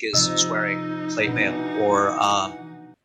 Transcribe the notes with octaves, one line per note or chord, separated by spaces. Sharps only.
C3 F3 D#4 D#5 E6
B2 E3 D4 B4 F#5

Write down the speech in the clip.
is who's wearing plate mail, or um,